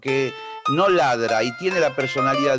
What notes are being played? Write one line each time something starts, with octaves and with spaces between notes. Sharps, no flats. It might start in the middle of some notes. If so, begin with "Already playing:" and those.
A4
D#6
F5
C5
F4
D#5
D5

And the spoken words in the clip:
que no ladra y tiene la personalidad